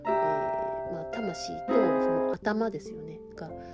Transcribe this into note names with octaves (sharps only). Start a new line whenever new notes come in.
G4 E5 A#5
F5
C4 D#4 E4 G#4 C5